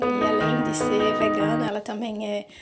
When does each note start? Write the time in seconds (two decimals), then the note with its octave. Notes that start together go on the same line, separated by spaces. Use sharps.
0.02 B3
0.21 D#4
0.41 D#3
0.61 D#3
0.81 B3
1.00 D#4
1.20 D#4
1.40 D#3